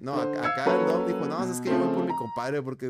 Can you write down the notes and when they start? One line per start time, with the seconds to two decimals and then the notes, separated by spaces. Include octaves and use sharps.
0.13 D3 C5
0.44 F5 E6 G#6 C#7
0.65 F#3 A#3 C#4 A4 B4 C#5
1.38 B2
1.67 C#3 F3 A3 C4
2.09 A#5